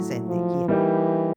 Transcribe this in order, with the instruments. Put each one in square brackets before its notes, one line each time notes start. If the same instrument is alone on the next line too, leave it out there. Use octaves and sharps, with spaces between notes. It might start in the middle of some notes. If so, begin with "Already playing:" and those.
Already playing: [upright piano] A2 F#3 A3
[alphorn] F3
[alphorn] E3 [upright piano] G3 A#3 D#4 G4